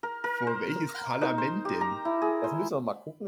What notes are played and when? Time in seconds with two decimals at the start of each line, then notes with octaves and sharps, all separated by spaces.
0.03 A#4
0.24 A#4
0.47 C5
1.21 D#4
1.38 C5
1.65 G4
1.81 A#5
2.05 E4
2.22 G#4
2.44 C5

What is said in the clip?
Vor welches Parlament denn? Das müssen wir mal gucken.